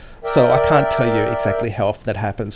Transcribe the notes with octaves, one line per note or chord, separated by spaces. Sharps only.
A#4 D5 E5 G5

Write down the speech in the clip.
So I can't tell you exactly how often that happens.